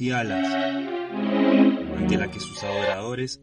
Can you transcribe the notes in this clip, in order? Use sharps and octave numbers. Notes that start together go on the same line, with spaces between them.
C#4 E5 F#5 G6 A#6
F4 G4
G#3 C4 C#4 E4 D#5
D#2 F#3
D6
C5 D5 G#5 A5 A#6 C7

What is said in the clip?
y alas, ante la que sus adoradores